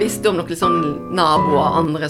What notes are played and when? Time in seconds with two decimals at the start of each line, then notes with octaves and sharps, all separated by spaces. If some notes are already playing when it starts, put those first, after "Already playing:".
Already playing: B2 G#3 C#4 F4 G#4
0.62 F3 B3 D4 G#4 D6
1.36 F2 D3 F#3 B5